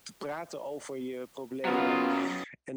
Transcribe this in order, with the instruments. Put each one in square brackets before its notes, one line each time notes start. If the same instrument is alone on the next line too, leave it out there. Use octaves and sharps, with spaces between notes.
[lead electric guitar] C#3 F#3 [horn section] B3 F4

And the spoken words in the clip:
te praten over je problemen. En